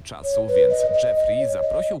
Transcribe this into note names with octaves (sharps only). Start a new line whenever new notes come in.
C#5
B4
D#5
D#5
D#5
C#5
D#5